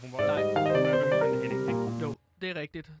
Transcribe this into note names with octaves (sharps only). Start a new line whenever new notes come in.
G#2 D5
G3 D#5
D#3 F5
D#5
C5
C3 D5
D5
C3 C5
C5
G3 D5
A#4
C3
G3
A#2
A#2